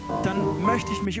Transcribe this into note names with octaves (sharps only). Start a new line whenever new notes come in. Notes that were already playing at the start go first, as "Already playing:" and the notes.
Already playing: B5
G#1
G2 D#3 G3
G2 C6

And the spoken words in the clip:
dann möchte ich mich